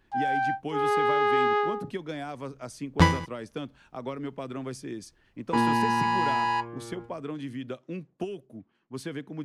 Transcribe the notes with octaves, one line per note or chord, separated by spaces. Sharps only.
G5
G#4
F2 E3 B5
A#2 G#5 A#5 B5